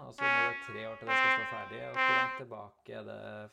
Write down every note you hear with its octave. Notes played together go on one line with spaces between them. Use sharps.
C#4
C4
C4